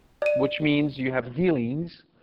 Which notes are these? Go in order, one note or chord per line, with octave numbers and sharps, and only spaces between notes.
D5 D#7